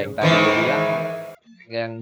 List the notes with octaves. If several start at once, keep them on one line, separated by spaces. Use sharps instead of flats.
G#2 D#3 E3